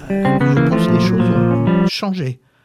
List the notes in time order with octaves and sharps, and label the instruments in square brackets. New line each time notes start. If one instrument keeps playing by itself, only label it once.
[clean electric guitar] G3
[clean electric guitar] C#3 [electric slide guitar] C4
[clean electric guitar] C#3 [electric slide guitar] B3
[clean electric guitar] E3 [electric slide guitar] A#3
[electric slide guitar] F3 [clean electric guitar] A3
[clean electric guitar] A#2
F#3
[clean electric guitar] A#2 [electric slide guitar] F3
[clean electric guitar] A#2
C#4
[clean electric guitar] F3 [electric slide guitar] G3